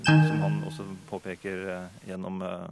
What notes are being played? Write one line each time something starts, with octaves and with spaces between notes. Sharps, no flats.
D#3 G#5 G6 E7